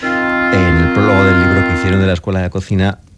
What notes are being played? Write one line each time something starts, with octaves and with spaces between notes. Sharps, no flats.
D#3 C4 F4